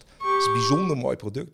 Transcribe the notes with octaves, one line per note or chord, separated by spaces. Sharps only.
G4 C#6